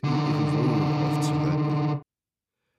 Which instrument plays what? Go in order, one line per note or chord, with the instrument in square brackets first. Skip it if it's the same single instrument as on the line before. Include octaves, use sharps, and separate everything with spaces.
[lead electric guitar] D3 D#3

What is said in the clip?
in ihren Wohnungen aufzuhalten.